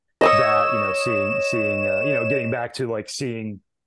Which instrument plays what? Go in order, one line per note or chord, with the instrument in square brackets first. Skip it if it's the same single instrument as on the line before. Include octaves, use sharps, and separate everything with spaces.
[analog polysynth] C#5 E7 [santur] D#5 D#6 E6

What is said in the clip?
that. You know, seeing seeing uh, you know getting back to like seeing